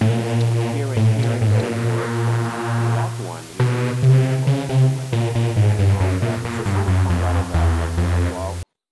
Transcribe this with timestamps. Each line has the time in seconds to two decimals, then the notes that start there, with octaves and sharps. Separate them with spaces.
0.01 A2
0.10 A#2
0.97 A2
1.19 A#2
1.41 A2
1.47 G#2
1.54 A2
1.63 A#2
3.60 B2
4.03 C3
4.47 C#3
4.69 C3
5.12 A#2
5.35 A#2
5.56 G#2
5.79 G2
6.00 F#2
6.22 A#2
6.44 A#2
6.65 G2
6.87 F#2
7.10 F2
7.54 E2
7.97 F2